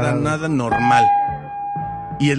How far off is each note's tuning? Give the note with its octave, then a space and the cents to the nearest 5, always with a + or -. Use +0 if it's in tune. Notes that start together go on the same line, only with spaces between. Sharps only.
G#5 -40